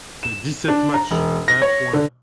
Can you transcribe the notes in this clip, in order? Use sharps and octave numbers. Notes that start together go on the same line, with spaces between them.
E7
D4
A#5
E1
A#6
C#5
D3